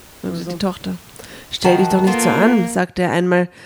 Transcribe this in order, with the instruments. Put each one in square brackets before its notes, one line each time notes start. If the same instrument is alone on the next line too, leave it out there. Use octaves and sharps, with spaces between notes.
[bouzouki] D#3 F#4 A5 [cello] F3
[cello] A#3 [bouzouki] B3 F4 A4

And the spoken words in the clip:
Das ist die Tochter. Stell dich doch nicht so an, sagte er einmal,